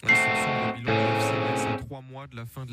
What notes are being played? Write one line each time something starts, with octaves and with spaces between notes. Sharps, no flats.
A3 C4 F#4 C7
A2 C4 C#4 G#4